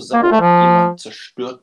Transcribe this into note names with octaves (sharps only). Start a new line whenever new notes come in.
A#3
F4
A3
F3